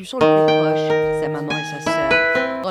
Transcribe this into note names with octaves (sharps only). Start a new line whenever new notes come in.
D#3
G5
A#4
G#5
E4
B4
C4